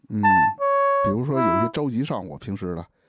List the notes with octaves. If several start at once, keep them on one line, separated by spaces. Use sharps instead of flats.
A5
C#5
E4